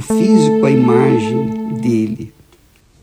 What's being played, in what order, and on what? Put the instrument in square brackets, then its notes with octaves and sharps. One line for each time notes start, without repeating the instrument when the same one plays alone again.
[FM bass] A3 [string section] A4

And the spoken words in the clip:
físico a imagem dele?